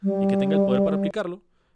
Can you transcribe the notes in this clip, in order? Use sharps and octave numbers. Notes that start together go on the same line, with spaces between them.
G3